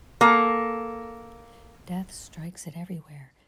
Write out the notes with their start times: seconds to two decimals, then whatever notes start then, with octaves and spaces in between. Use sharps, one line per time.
0.21 A#3 A4